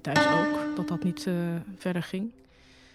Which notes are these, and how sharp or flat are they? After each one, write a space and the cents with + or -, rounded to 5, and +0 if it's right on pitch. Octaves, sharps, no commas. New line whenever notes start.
D4 +30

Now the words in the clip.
thuis ook, dat dat niet uh, verder ging.